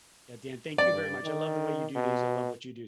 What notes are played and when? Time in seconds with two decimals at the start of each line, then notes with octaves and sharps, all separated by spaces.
0.78 G2 D5
1.24 D#3
1.96 B2